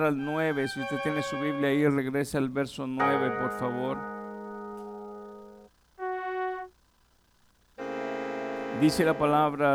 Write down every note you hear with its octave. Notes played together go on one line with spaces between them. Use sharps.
G5
C#5
G#2 G#4 A#4 F#5
F#4
C#3 A3 A#3 C4 E4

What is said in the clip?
al 9. Si usted tiene su Biblia ahí, regrese al verso 9, por favor. Dice la palabra